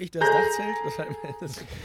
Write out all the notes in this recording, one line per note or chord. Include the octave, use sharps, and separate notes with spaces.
G#4 A4 A#5 G6 A#6